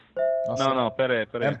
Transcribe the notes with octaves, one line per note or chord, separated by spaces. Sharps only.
C5 E5